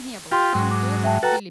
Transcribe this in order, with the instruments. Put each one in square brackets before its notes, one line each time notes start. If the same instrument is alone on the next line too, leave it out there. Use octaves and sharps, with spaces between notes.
[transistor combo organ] F4 G4 [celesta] G5 C6
[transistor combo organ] G#2 F#3
[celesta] D6
E5 G5 A5
[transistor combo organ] F#4 A4 [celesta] B4 G5 A#5